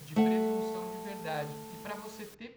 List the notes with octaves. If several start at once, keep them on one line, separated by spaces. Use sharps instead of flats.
A3 F#5